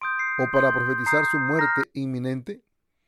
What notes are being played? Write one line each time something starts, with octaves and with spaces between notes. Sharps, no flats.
C6 D#6 G6 D7
C7
C6 D#6 G6
A#5 D#6 G6 C7
A#5 F6 A#6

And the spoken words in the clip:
o para profetizar su muerte inminente?